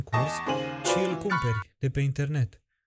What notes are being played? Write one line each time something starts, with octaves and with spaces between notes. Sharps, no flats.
E2 G#4 D#5 A5 C#6 A#6
D#2 C#3 C5 G#5 F#7
F4 F#4 G#4 B4 C5 D5
E3
B5 C#6 F6 F#6 A6 C#7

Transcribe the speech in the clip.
curs, ci îl cumperi de pe internet.